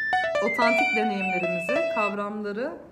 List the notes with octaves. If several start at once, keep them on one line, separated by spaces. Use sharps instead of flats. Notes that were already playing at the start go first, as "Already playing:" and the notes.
Already playing: A6
F#5
E5
D5
C7
B6
E5
D7
F#5
E7
D7
E5 E7
D5
E5
E7